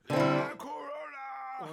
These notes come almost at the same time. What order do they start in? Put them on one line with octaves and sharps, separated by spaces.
D3 C4 E4 G3